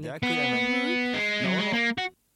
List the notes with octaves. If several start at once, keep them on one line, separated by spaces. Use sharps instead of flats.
B3
G#3
F#3
G#3
A#3
F#4